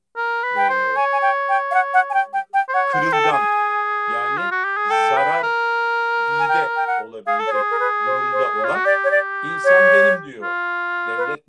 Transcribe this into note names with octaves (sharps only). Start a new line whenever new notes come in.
A#4
B4
G5
C5
C#5 G#5
G#5
G5
G5
F5
F#5
F#5
G#5
G5
G5
G5
C5
C#5 F#5
C5 F#5
A4 G5
G5
G#4 G#5
F4
F#4
G4
G#4
A4 G5
B4
A#4
G#5
G5
G5
F#5
G#4 F5
A4
C#5
G#4 C5
A#4
B4
C5
C5
C#5
F4
F#4
G4 D5
C#5
D5
C#5
F4
B4